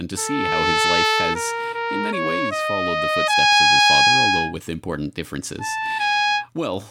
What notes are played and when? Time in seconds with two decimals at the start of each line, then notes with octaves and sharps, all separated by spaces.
0.20 A4
1.36 A#4
1.74 A#4
2.13 C#5
2.52 D#5
3.29 G#5
5.61 A5
6.00 G#5